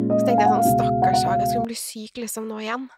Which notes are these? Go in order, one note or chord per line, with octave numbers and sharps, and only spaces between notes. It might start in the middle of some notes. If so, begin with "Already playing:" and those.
Already playing: A#2 G#3 C#4 F4
D#5
F5
G#5
F#5
F5
C#2 B2 G#3
F#5
F#5
F5